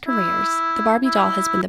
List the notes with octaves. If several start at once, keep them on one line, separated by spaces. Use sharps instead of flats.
E4
E4